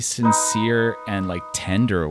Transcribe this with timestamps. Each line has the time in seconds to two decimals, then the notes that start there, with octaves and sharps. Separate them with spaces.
0.23 D#4 B4